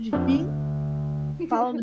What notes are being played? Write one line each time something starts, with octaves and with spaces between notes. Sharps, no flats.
F2 C4 D4
D2